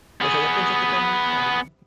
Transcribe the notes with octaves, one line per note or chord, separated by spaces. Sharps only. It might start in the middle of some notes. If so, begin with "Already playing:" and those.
B3 G#4